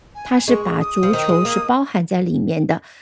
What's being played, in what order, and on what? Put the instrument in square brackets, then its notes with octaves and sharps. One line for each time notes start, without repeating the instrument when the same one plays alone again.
[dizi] G#5
[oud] G#3 [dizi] C#6
[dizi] D#6
[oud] F3
D#3
G#3
A#3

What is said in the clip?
它是把足球是包含在里面的，